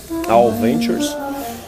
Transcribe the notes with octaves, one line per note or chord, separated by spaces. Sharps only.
E4
F4
G3
A3
A#3
D4
D4
C#4
C#4
A#3